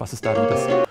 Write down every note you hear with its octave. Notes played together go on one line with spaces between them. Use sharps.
G#4 C#5
A#3
C3
C#4 F4 F#4